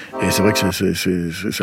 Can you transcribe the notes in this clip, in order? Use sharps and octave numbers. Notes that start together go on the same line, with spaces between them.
A3 C4 D#4 G4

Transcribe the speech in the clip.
Et c'est vrai que c'est-